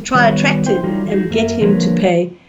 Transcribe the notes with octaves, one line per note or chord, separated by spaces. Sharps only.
D#3 F#3 G3 B3 B4 C#5
D3 E4 C5 G5
E3 F#3 G3 D#4 F4 A4
D#4 F#4 G#4
F#2 A#3 A#4 E5
D3 F3 A#3 A#4 B4 C#5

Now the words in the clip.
try attract him and get him to pay